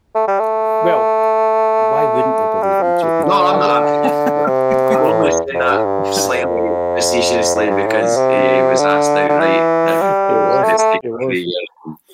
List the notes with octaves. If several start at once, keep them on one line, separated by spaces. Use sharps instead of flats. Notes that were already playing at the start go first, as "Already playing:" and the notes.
A3
G3
A3
G3
F3
E3
D3
C3
A2
E2
F2
G2
A2
G2
F2
F2
F2
G2
A2
A#2
C3
D3
D3
E3
G3
A3
A3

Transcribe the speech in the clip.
Well, why wouldn't we believe him, JP? No, I'm not. I'm only saying that slightly facetiously because he was asked outright. It was. It was.